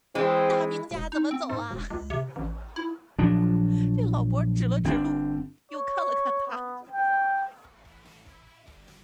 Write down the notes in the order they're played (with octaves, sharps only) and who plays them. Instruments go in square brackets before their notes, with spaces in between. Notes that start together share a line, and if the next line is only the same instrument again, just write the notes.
[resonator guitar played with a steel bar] E3 G#3 [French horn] C4
[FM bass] E1
D#4
C4
G#2
E1
C#2
C3
A1
E4
[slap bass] A#1 F3 F#3 D4
G1 C4 D4
[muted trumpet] C#5
B3
G5